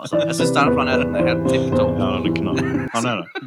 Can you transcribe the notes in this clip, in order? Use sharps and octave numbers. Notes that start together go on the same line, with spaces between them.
E3 D5
C3 B4
E2 B4
E2 B4
D5
E3 C5
C3 C5
E2 C5
E2
E3
C3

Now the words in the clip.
altså. Jeg syns denne planeten er helt tipp topp. Ja, den er knall. Han er det.